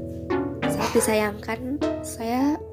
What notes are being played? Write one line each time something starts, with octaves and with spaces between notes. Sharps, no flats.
C#4 D4 F4 F#4
D#3 G3 B3 C#4 D5
D#4 F4 A4 D#5 E5